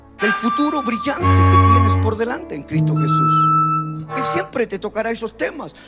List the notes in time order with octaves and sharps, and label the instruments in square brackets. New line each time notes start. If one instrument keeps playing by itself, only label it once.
[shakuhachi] D6
[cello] F#2 [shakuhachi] C#6
[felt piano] D#3
[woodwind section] E6
A#2 D#3 A3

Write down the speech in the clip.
del futuro brillante que tienes por delante en Cristo Jesús. Él siempre te tocará esos temas.